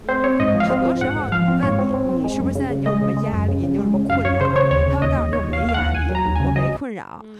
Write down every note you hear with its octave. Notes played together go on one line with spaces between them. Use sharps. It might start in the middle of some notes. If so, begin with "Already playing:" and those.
C4 C5
C4 C#5
G#2 D#5
F3
F5
C4
F3
G#2 F#5
G#2
F3 F5
C4
G#2 C#5
C4
C4
C4
G#3
F#2
C#3
C#3
G#3 D#5
C#3
G#3
F#2
C#3
C#3
G#3
C#3
F#2 F5
F#2 C#5
C#3 C5
C#3 C#5
D#2 C#5
C#3
D#2 D#5
D#2
D#2 C#5
D#2 F5
D#2 F5
D#2 F#5
D#2 G#5
F#3
A#5
D#2
C#3 G#5
F#3 D#5